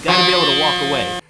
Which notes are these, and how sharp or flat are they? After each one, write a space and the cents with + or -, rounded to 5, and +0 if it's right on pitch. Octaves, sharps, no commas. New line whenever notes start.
F3 +40